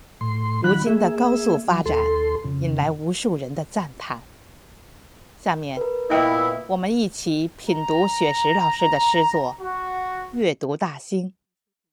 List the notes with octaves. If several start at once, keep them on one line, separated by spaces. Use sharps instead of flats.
A2 C6
D#3 F3 F#3 B5 F#6
A#3 G#4 E5
F#3
D#2 A4 C6
F2 C#3
A#4 B4
A#2 B3 E4 D#5 G5
A#5
F#4